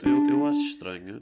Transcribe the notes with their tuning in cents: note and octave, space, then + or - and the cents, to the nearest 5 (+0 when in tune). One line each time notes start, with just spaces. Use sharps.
D4 -10